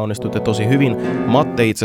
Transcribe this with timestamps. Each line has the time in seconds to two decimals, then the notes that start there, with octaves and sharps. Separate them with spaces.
0.17 B2 F#3 A3 B3
1.04 F2 C3 F3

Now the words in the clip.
onnistuitte tosi hyvin. Matte itse